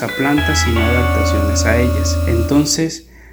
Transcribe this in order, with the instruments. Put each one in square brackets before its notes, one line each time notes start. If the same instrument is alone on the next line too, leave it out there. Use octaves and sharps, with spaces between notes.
[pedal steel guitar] B4
[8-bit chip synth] E2 [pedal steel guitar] E4 E5 G#5
[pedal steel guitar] C#4 D4 F#5